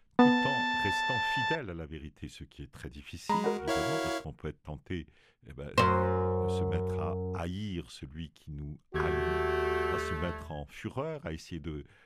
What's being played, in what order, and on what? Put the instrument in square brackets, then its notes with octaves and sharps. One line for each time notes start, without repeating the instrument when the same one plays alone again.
[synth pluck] B3 [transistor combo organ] A5
[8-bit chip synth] G#3 [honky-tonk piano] A#5 B5
[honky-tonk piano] F#4 A#4
[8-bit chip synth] E4 C#5 F5
[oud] F#2 C5
[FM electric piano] D#2 G#6 [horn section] F3 G3 A3 [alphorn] F#4 [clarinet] G4